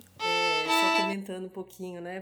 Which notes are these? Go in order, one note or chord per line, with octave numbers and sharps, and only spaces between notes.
A4
E4 A5